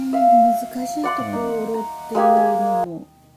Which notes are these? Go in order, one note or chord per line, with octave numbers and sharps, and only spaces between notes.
E5 F5
D5 F#5 C6
D#4
A#5
G#3 A#3 G4 G#5
G#5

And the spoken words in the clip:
難しいところっていうのも、